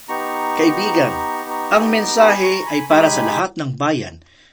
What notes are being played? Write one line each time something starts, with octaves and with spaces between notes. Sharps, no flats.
B3 D#4 G4 A#5 C#6
A#5 C#6
G#5
G5 A#5
G#5 B5
A#5 C#6
G#5 B5
G#3 D#4 G4 G#5 B5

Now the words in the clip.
Kaibigan, ang mensahe ay para sa lahat ng bayan,